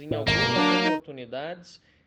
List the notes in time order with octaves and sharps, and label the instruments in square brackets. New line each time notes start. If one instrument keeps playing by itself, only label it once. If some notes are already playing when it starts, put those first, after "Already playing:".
[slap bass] A2
[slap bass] G#1 F2 [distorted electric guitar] A#3
[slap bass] G2 B2
[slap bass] F#3 [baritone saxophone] D4
[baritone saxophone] D#4